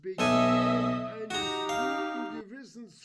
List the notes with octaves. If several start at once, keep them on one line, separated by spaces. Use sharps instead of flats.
B1 A4 D#5 E5 G#5
D#4 F#4 G4 A#5
F5